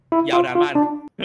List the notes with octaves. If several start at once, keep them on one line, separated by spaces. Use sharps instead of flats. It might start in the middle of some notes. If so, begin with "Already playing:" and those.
E4
F4
F4
D4